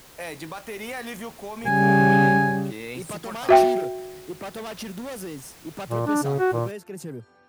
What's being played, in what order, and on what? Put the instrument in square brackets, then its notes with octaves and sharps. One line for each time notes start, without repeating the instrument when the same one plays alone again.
[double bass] C#3 G3 [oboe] G#5
[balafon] F#4 E5 G5
[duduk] A#2
D4
C#3
F#4
A#2